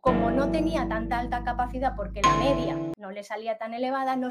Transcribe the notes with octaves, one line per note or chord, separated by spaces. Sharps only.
G#1 E3 F#3 A#3 D4
D3 E3 C4 C6